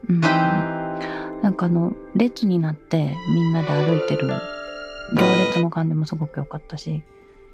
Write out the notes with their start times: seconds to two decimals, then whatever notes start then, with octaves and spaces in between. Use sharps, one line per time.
0.22 E3 C4 D#4 G4 G5 B5
3.06 B5
3.52 F#4 B4 D5
3.88 F4 A4 C5 F6
4.29 D4 D5 E5
5.17 A1 A2 D3 B3 B4 D#5 F6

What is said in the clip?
うん。なんかあの列になってみんなで歩いてる行列の感じもすごく良かったし